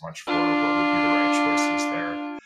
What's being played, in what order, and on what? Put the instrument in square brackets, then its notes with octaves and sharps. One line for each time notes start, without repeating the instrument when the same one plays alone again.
[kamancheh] D4 F4